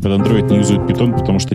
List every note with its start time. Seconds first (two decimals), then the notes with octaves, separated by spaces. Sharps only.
0.19 C3 G#4
0.50 F3
0.82 C3
1.12 C3 G4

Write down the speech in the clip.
под Android не юзают питон, потому что